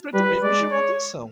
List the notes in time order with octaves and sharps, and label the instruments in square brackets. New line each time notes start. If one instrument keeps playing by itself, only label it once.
[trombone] G3 [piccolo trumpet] B4
[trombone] G#3 [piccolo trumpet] D5
[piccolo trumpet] C#5